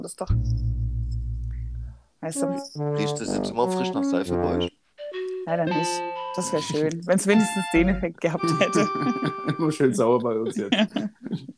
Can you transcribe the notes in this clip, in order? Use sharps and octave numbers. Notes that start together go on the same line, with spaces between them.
A#1 A2
C#4
D3
G1
F#3
C#4
F2
D5
F#4
D5
F4 C5 A5
B5
F5 A5
G1 F#3
G4 D6